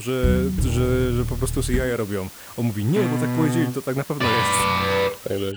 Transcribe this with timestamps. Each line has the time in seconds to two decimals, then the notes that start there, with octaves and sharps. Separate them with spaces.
0.23 D#2 F#3
0.58 D#1 D3
1.74 C4
2.96 B2
4.22 B4 D5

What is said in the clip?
że, że, że po prostu sobie jaja robią. On mówi, nie, bo tak powiedzieli, to tak na pewno jest. Także